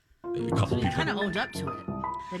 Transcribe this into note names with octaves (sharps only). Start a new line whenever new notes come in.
F4
A#3
A1
B2
G5
G#3
A6
D7
F#1
D#6
C2
B5